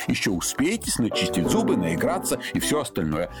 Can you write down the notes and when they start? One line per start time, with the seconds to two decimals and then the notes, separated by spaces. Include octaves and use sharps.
1.11 A#3 F#4 D5
1.44 B2 G#3 A3 B3 C4
2.61 C4 E4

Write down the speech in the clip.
Еще успеете начистить зубы, наиграться и все остальное.